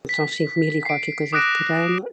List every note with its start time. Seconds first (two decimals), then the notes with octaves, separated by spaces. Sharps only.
0.09 B6
0.85 C7 D7
1.33 D6 D#6 F#6 A#6 D7 E7